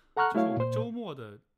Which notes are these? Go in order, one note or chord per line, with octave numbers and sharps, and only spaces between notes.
A4 F#5 A#5 C#6 F6 F#6
A3 E4 F#4 C#5 F5
A#2 C5